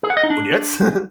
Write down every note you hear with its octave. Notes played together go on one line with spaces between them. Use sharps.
G#4
F#5
D#5
D#4
D4